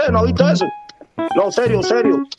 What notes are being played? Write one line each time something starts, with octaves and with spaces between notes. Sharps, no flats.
F2
F3
G#5
E4
G5
B1
F#4
C#4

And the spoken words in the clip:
¿No ha visto eso? No, serio, serio.